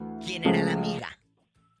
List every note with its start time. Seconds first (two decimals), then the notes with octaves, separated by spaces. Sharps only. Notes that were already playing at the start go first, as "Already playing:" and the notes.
Already playing: D2 E3
0.44 C#2 C#3 F3 A3